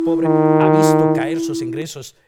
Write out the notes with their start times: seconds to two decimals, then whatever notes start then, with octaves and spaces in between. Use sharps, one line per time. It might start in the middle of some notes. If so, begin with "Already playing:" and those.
Already playing: E4
0.25 D#3
0.62 F#4
0.69 E4